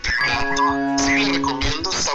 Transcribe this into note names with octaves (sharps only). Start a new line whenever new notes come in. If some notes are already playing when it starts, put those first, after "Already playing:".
C#3 G#6